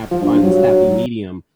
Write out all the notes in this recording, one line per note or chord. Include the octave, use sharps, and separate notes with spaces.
F3
G2
G2
F#3